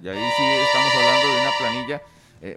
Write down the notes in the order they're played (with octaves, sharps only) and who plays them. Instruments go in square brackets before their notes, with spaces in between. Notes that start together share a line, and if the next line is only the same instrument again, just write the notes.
[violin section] D5 A#5 B5